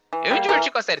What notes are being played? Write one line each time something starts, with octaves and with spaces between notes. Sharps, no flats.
E3
G3 A#3
E3 A#4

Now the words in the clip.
eu me diverti com a série.